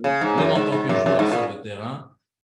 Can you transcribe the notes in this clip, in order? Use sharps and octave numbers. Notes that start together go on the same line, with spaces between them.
C#3
G#2
F#2
G#2
G#2
F#2
F#2
G#2
A#2